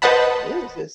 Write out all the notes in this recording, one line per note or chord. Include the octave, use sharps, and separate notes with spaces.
B4 C5 D#5 F#5 A5 B5